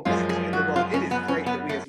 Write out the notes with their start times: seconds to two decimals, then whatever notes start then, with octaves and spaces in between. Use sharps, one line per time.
0.05 F#2 F3 G#3 F4
0.29 G#4
0.53 F#4
0.76 F4
0.94 C#4
1.11 B3
1.28 C#4
1.46 B3
1.69 A3